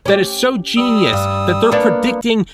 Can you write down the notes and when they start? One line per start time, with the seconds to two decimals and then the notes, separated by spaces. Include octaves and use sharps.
0.06 C#4 G4
0.77 G3 D#6 E6
1.13 G2
1.72 A#3 B3 D4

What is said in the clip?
that is so genius that they're predicting